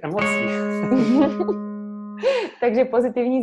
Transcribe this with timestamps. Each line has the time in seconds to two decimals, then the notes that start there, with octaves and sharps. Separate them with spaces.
0.19 G#3 C#5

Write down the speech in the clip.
emocí. Takže pozitivní